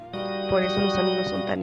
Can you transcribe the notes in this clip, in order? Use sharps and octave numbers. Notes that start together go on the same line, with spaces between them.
G3 F#4 D#6